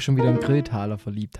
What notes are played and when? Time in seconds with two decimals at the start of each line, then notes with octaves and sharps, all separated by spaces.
0.19 A#4
0.27 D#4
0.35 A#3
0.43 E4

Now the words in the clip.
schon wieder in Grilltaler verliebt